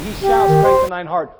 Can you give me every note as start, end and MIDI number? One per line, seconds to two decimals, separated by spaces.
0.21 0.74 67
0.48 0.61 51
0.64 0.83 72